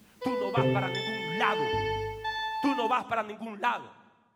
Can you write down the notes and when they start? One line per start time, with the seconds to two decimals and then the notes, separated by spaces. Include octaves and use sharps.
0.21 B4
0.57 C3 A4
0.95 A6
1.72 G#1
2.24 A5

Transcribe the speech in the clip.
Tú no vas para ningún lado. Tú no vas para ningún lado.